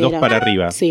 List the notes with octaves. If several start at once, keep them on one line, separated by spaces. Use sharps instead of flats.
E5
F#4
A#4
F#5